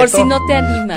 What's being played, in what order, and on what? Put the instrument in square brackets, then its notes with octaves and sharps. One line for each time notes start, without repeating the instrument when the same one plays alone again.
[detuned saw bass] E2 [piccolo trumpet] C6
[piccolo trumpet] F5